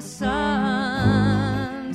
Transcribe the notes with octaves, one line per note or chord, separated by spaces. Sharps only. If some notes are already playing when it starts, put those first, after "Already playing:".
G#3
G#1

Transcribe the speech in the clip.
sun